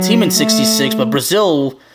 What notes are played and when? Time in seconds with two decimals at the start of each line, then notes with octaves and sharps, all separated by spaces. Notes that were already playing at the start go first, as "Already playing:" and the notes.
Already playing: F#3
0.35 A3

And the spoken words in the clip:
team in '66, but Brazil